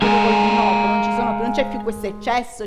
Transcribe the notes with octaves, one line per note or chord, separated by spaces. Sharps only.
G#3 F5 G#5 A#5